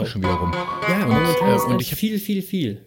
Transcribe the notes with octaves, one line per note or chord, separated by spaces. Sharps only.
F3 B5
F3
C#6
G#3
B3 B5
A#5
C#6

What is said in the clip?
Woche schon wieder rum. Ja, und, momentan äh, ist und alles ich hab, viel, viel, viel.